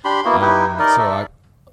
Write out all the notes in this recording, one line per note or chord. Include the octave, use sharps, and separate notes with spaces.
D4 G4 B5 C6
A#3 B3 E4 F#4
D#4 E4 G4 B4
D#4 A#4 D5 D#5
A4 E5